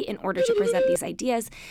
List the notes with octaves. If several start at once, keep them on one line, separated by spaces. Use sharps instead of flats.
C5
A#4
G#4
A#4
C5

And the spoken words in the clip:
in order to present these ideas